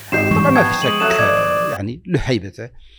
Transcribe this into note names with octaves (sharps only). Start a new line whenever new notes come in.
G#1 G4 D#5 G6 C7 E7
G#2 E3 G3 C#6
F3 B3 G5 A5 G#6
G#3 D#6 D#7 F#7
F#3 A4 E5 F#6 E7
D5 D#5 G#6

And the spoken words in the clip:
طبعا ما في شك آه، يعني له هيبته